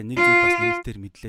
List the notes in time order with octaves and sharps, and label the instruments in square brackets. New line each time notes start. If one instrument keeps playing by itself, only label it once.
[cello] F4